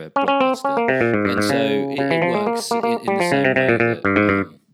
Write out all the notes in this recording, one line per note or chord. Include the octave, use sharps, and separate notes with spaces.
C#4
C#4
C4
C#4
A#3
C3
A#2
G#2
G2
G#2
C#3
C#3
E3
F3
G#3
A#3
A#3
A#3
G3
F3
C#3
C3
C3
A#2
A#2
G2
G#2
G2